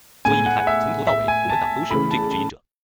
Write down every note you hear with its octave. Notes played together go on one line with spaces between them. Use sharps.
A2 G#3 B3 G#5
F#5
E5
E5
G#5
A5
C#3 E3 A3 B5
A5
A5